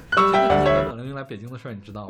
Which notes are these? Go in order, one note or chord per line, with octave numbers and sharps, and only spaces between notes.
F#6
G3 C#6 E6
E5 G5
D2 D5 F#5
C#5 E5